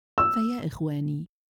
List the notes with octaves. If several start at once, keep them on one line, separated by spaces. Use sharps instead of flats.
E6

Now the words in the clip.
فيا إخواني